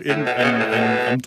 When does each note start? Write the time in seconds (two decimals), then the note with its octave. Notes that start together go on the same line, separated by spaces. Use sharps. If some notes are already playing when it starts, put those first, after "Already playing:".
0.09 A2
0.26 B2
0.39 B2
0.43 C#3
0.59 A2
0.71 A2
0.77 B2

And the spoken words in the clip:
irgendein ein Amt-